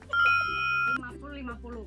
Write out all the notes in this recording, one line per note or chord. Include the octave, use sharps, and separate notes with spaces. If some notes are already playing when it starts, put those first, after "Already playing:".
F6
E6
D#7